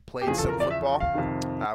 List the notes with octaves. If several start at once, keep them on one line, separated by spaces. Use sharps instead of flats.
G4
E2 C#3 F3 G#4
A4
A#4
D5
E5
F5
F2 C3 D#3